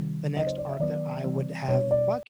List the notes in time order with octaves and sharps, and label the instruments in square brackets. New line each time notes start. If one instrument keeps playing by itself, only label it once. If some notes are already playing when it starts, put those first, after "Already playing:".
Already playing: [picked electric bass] C3 D#3 G3
[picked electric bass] C#3 F#3 B3 D4 [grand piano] D#5
[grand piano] C5
D5
E5
[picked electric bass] D#3 F#3 B3 [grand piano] D5
[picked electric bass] C3 E3 G3 C4
[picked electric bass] B2 G3 B3 D4 [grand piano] C#5
[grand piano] D5